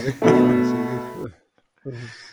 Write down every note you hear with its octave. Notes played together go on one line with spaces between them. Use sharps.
B2 A3